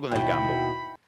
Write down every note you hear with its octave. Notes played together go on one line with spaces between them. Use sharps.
D#2 B2 E4 F#4 G5 B5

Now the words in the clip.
con el campo.